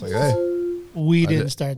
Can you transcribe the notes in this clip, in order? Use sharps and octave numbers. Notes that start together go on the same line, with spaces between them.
A4
A5
C5
F4